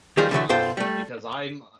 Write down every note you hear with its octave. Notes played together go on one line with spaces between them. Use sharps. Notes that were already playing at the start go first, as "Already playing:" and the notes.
D#3 F3 G3 D#4 F4 G#4
D3 E3 F#3 A3
B1 F#2 F4 A4 C5 G5
G3 A3